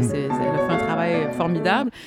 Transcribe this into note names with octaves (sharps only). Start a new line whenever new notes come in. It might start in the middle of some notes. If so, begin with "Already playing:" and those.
Already playing: B2 G#3
C#4
B2 A5
C#5
B2
C#5
A3 F5
C#4
B2 D5
B2
A3